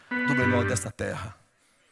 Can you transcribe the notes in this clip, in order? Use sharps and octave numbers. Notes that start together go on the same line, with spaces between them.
B3
G2